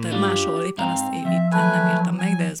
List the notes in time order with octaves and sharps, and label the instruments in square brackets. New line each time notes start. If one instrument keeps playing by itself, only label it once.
[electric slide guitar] D4 F4 [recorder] G4
[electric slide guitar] G#2 F5 A#5 [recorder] C4
[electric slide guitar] F3 [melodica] E5
[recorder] F#3 [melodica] A3 B4 G#5
[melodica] G#5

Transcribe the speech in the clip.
itt máshol, éppen azt itt nem írtam meg, de ez